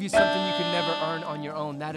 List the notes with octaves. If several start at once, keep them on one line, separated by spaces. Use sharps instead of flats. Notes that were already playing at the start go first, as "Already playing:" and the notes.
D4 E5 G6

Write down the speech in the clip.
you something you could never earn on your own. That